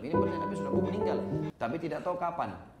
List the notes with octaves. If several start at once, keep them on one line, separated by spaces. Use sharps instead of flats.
G2 E3 G3 B4
G2 F#3
A4
D#3 G3